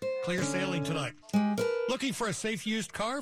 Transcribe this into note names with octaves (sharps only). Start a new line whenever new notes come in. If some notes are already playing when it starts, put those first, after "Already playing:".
C5
D3 C#4
G#3 G4
A#4 B4 A5